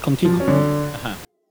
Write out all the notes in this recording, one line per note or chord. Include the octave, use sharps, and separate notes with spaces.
F3
F#3
C#4
D3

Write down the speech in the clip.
contigo. Ajá.